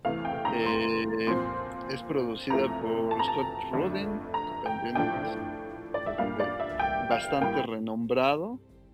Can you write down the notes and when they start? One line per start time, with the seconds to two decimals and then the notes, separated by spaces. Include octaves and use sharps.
0.05 E2 C3 E3 A3 F5
0.25 G5
0.45 A#5
0.65 C6
1.27 A#2 F3 C4 C6
2.50 E2 C3 F3 A3 A#5
3.11 A5
3.19 A#5
3.28 A5
3.73 F2 D3 A3 D4
4.34 A#5
4.66 G5
4.95 A2 F3 A3 D4 G5
5.94 D5
6.06 E5
6.18 A#2 G3 A#3 D4 F5
6.40 D5
6.60 E5
6.80 G5
7.11 F5
7.41 A2 G3 A#3 G5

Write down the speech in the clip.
Ajá, eh, es producida por Scott Rudin, que también ajá. es este, bastante renombrado.